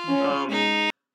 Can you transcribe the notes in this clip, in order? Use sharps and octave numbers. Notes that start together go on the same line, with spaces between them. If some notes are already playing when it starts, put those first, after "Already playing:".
Already playing: F4
C#4
G#3 D#4